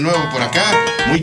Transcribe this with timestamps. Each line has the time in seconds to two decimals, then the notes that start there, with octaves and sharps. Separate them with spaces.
0.14 A3
0.38 B2
0.55 C#5
0.72 A#4
0.87 G#5
0.99 G4